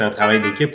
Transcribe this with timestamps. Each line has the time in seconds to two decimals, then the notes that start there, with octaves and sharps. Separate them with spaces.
0.21 A4
0.31 G#4
0.43 D4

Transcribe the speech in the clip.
un travail d'équipe